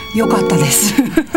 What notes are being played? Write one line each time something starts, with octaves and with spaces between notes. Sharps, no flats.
F3 A#3 D4 F#4 A#4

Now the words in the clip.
良かったです